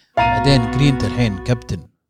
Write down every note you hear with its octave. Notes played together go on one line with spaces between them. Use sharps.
B1 A2 B3 F#4 F5 A#5 A6 D#7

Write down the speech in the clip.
بعدين جرينتا الحين كابتن.